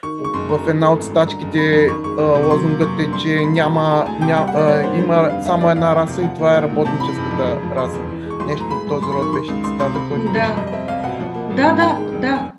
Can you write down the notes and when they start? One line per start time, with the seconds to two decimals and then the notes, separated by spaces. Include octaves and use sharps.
0.03 D#3 C#6
0.18 G#3
0.24 C#6
0.34 F#1 C6
0.49 F#2 A#5
0.65 E3
0.80 A3
0.96 G#1
1.11 G2
1.26 D3 A#5
1.42 F#1
1.58 F#1 B5
1.73 F2
1.88 D#3 C#6
2.04 G#3 C#6
2.19 E2
2.35 C3
2.43 C#6
2.50 F#3 C6
2.66 A#3
2.81 F#2 C#6
2.97 D3
3.12 G3 C6
3.28 A#3
3.38 C6
3.43 C2 B5
3.54 A#5
3.59 B2
3.65 A#5
3.74 E3 A5
3.85 A#5
3.90 G#3 A5
4.06 D2 G#5
4.21 C3 G5
4.37 G3 G5
4.48 F#5
4.52 A#3
4.58 D5
4.68 G2 C#5
4.83 D#3 C5
4.99 D3 C5
5.14 G3 B4
5.30 F1 F5
5.45 D#2 E5
5.61 E3 D5
5.76 F2 F5
5.92 F2 G5
6.07 C3
6.22 F3 F#5
6.38 A#3
6.54 A#1
6.70 G#2
6.85 C3 A5
7.00 E3 B5
7.16 F#1
7.31 F2
7.47 C#3
7.63 F3
7.78 E1 C6
7.94 E2
8.10 E3
8.25 G#3
8.30 C#6
8.40 B1 C6
8.51 C6
8.55 A2
8.60 A#5
8.71 G#3 B5
8.87 F#2
9.01 F#2 C6
9.12 B5
9.18 D#3 C#6
9.33 D#3 C6
9.48 C#2
9.64 C#2 C6
9.79 C3 C6
9.95 C3 B5
10.10 F3
10.26 G1 A#5
10.37 A#5
10.42 F2 A5
10.57 G3 D#5
10.67 D#5
10.72 C4 E5
10.88 C2 F5
11.03 B2 F#5
11.20 F3
11.34 A#3
11.50 G#1
11.65 G#2
11.81 D#3 G5
11.97 G#3
12.12 E1
12.35 G#5